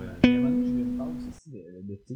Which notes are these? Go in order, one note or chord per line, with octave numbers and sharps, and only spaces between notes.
B3